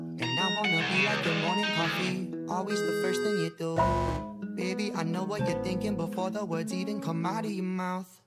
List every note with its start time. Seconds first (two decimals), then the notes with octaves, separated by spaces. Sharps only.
0.23 A#5
0.65 F#5
0.79 C2
0.94 C#3
1.07 C#2
1.23 G2
1.48 A#5
1.63 D#4
1.83 D2
2.70 G#4 G6
3.76 G#1 C#2 A#2 C5 E5 B5
5.39 C3 F#3 C5 A5
5.51 A1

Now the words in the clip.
And I wanna be like your morning coffee, always the first thing you do. Baby, I know what you're thinking before the words even come out of your mouth.